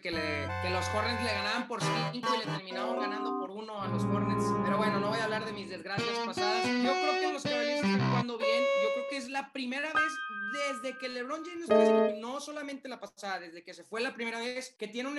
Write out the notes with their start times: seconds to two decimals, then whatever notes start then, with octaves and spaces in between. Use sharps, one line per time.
0.12 F#2 E4 G6
0.48 C5 F#5 A5
1.80 C3 D#3 G3
2.23 A3 B4
2.44 G2 D#3
2.70 B3 F#4 C5 C#5 E5 F#5
2.97 C4 D4 G4 F#5 C6 D#6
3.80 A#1 A#2 C#3 G3 G#3
5.99 A#3
6.38 F#4
6.64 B3
6.85 F#4
7.46 D4
7.83 G3
7.99 C2
8.41 C#5
9.95 D#6 G6
11.70 A3 G#4 D#5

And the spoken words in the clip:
que, los Hornets le ganaban por 5 y le terminaban ganando por 1 a los Hornets. Pero bueno, no voy a hablar de mis desgracias pasadas. Yo creo que los Cavaliers están jugando bien. Yo creo que es la primera vez desde que LeBron James está en ese equipo y no solamente la pasada, desde que se fue la primera vez que tiene un